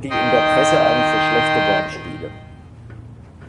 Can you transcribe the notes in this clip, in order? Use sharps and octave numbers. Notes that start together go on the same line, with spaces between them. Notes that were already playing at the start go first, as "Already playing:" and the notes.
D#3 D#5 G5 C6